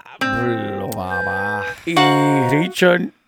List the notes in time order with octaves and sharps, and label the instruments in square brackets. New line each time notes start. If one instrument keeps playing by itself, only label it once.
[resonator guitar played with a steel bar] C4 [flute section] G5
[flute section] B4 G#5 G6
[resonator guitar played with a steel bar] F#4 F5 F#5 [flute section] C5 D#5 A#5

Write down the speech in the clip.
papá. Y Richard